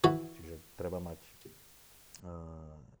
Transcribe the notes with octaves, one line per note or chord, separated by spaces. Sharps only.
E3 F#4